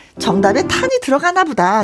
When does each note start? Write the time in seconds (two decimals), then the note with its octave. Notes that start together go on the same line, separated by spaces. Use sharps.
0.17 F2 E4 G4
0.37 G1
0.57 C3 D4 F4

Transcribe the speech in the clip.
정답에 탄이 들어가나 보다.